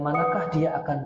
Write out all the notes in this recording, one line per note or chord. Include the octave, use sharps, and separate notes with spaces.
B4 F#5 D#6 C#7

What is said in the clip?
manakah dia akan